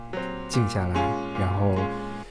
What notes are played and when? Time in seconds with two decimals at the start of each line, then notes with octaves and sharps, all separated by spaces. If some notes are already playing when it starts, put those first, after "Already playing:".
Already playing: A#2
0.13 F#3 C4
0.53 A#2
0.95 G#3 C#4 F4
1.35 A#2
1.76 G#3 C#4 F4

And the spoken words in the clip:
静下来，然后